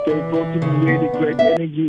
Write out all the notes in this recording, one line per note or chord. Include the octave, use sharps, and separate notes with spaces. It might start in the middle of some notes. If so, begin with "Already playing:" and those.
Already playing: D5
E3
E3
C#3
B3
D4
B3 E5